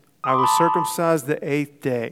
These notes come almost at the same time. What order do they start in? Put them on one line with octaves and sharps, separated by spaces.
D#6 C6 D6 B5 A5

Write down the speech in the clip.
I was circumcised the eighth day.